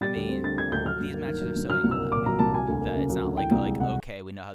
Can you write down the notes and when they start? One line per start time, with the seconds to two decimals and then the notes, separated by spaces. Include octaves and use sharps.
0.01 G3 A6
0.16 D2
0.29 C4
0.43 D3 A6
0.58 G3 G#6
0.72 D2 G6
0.85 F#3 F6
1.00 G2
1.14 A#3
1.27 D#3
1.42 F#3
1.56 G2
1.70 F#3 F6
1.84 C2
1.91 E6
1.98 A#3
2.11 A#2 D6
2.26 F#3 A#5
2.39 C2 A5
2.54 F#3 G#5
2.68 D2
2.82 A#3
2.96 C#3
3.10 F#3
3.24 D2
3.37 E3 G5
3.51 C2
3.66 G#3
3.80 C3 F#5